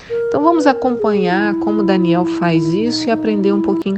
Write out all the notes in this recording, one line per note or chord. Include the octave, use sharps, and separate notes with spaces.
A#4
A#4
B4
A#4
G#4
E4
E4
D#4
D#4
E4